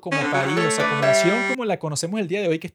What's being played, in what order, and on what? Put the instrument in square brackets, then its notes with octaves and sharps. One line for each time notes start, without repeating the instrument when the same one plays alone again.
[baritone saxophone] C#4
D3
F#3
G3
F#3
[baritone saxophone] A3 [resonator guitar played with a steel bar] A4 C#5
[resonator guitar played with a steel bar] B4 D5
[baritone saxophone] G3 [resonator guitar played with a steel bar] C#5 E5